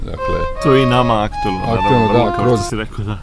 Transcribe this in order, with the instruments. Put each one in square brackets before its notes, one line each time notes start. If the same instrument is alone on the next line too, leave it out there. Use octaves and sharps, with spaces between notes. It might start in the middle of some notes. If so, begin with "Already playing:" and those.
[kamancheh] C5
C#5 D#5
G#5
A5
F4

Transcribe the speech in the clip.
Dakle, to je i nama aktualno, aktualno naravno, da, kroz, si rekao, da.